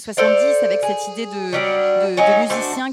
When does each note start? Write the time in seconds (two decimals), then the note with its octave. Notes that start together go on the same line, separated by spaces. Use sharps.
0.17 A4 C5 D5 F5
0.83 G#4
1.53 F#3 G3 D4
2.17 F#3 C#4 D#4
2.50 A3 D4 F#4 C5